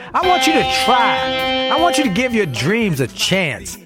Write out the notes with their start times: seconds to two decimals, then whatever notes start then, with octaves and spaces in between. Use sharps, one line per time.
0.24 C5 G5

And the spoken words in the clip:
I want you to try. I want you to give your dreams a chance.